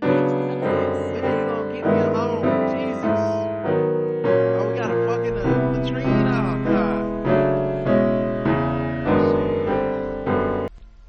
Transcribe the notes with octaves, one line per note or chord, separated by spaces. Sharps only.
C#3 F#3 B3 D4
F#2 D3 G3 C4 D#4
D3 G3 C4
G2 D#3 G#3 B3 E4
F2 D3 G3 C4 E4
G#2 E3 A3
D#3 F#3 B3
A#2 F#3 A#3 C#4
A#2 F3 A#3
C3 E3 G3 B3
C3 F3 G#3
E3 G#3 B3
C#3 F#3 A3 D4
B2 G#3 C#4 E4
E2 C#3 E3
F#2 D#3 G#3 B3 D4
D3 G3 C4
F#2 D3 G3 B3